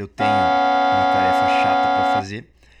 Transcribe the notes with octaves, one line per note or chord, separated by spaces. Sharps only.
B3 C#4 F5